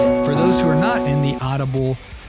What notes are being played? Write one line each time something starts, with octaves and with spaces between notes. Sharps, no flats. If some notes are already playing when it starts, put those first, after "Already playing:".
Already playing: B2 C#5
B2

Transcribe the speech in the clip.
For those who are not in the Audible